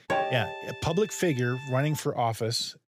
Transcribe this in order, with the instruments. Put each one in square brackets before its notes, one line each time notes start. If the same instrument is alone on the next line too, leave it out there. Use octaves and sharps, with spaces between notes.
[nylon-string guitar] G4 D#5 G5 [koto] C#5 [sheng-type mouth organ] A5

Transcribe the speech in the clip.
Yeah, a public figure running for office,